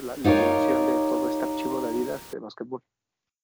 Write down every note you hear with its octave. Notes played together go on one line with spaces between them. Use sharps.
D#4 F4 G4 A#4 C#5